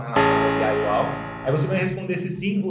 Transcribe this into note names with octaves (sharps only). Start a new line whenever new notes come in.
A1 C#4 G#4 A5